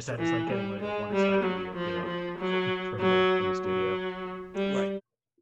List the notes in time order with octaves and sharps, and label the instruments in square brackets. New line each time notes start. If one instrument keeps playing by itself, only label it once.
[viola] E3
G3
G#3
G3
F#3
F3
F3
F#3
F#3
F#3
G3